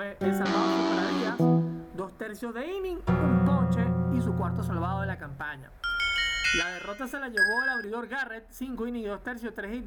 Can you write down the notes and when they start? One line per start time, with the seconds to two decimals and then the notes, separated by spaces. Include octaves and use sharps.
0.21 G3 F#4
0.45 F#2 E4
1.40 E3 B3
3.07 F2 B2 F#3
5.84 F6
6.00 F6 C#7 G7
6.16 A#6 F#7
6.44 F#6 A#6 C7 D#7 E7
7.37 G#6